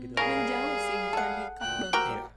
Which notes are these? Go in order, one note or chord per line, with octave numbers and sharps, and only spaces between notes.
C#3 G3 G#4 A#4 F5
A4 F#5
D2 A#2 G5 F#6
F3 F#4 G4 A#4 G5 E6